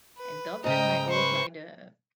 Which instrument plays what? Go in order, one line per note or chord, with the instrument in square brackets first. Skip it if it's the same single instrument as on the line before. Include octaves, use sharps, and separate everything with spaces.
[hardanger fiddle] B4
[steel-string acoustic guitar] G#2 C#3 [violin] D#5 [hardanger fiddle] G5 A#5
[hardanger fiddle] B4 C5 [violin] C#6